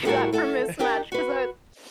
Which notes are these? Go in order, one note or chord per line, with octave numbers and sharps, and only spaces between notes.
A2 G3 F#4 G#4 A#4 A5
A3 A4 F#5 A5
D4 D#4 G4 A#4
F#4 B4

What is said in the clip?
do that for mismatch because i